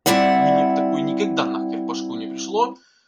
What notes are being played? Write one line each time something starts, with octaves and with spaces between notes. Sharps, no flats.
G3 C4 E4 D5 E5 F#5